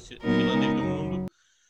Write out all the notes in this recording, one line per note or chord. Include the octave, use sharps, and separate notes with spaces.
A#2 F#3 B3 D#4 A#4
C#3 G#3 B3 D#4
F#2 C#3 F#3